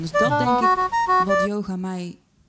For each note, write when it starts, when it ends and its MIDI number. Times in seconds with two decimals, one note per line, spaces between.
0.14 0.27 74
0.30 0.44 62
0.45 0.60 59
0.62 0.74 66
0.77 0.86 66
0.92 1.05 82
1.08 1.22 66
1.29 1.45 74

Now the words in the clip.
Dus dat Mhm. denk ik wat yoga mij